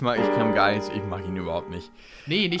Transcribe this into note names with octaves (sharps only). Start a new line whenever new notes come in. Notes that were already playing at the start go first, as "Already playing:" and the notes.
G3 A#3 D4 G#4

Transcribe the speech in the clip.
mag, ich kann gar nicht, ich mag ihn überhaupt nicht. Nee, nicht